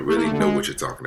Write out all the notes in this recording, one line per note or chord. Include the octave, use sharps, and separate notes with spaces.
A3
A#3
A3
D3
G#3